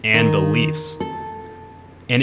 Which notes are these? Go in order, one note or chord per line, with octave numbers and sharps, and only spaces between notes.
D#3
A4